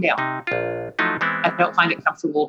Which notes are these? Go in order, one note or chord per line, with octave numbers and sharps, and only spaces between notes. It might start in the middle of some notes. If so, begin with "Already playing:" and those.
C3 D#4
A#1 F4
F3 F#3 A3 D#4 E4
E3 G#3 B3 C4 E4